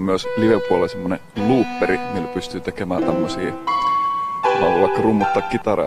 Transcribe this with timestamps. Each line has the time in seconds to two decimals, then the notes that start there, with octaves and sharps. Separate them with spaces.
0.24 B4
1.36 B3
2.98 E3 C4
3.67 B5 C#6 C7
4.43 G4 B4 G#5 A5
5.20 G5 A5 F6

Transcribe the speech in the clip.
myös live-puolella semmonen looperi, millä pystyy tekemään tämmöisiä Mä voin vaikka rummuttaa kitaraa